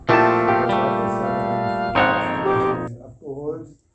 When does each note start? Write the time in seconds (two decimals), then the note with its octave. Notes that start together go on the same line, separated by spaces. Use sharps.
0.09 A#2 F3 A3 C4 E4 G4 A5
0.48 G4 F5
0.69 G3 A3
1.21 F5
1.95 G#1 F2 D#4 C5 C#5 F#5
2.44 G4